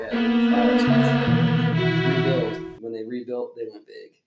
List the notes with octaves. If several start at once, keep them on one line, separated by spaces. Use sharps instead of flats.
A#3 B3
D4 B4
C#3 E5
B2 D#3 E3
E4 F#4